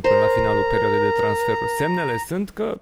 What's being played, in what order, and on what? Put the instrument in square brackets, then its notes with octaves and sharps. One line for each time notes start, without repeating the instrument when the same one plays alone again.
[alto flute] A#4 [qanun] C5 [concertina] A#5